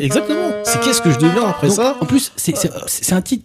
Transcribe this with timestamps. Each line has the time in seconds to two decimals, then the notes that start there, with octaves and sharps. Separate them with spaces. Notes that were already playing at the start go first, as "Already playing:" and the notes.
0.10 G#3
0.29 G#3
0.67 A#3
1.04 A#3
1.23 B3
1.36 B3
1.42 D4
1.80 B3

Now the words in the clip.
Exactement. C'est qu'est-ce que je deviens après Donc, ça En plus, c'est c'est- c'est un titre